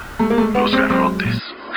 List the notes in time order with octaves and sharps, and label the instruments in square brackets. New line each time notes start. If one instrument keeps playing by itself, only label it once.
[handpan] G#3 [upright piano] A3
[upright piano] A#3
A3
[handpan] G#3 [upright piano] B3
[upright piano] C4
[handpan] F#3 [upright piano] C4
[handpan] A#2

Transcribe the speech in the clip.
Los garrotes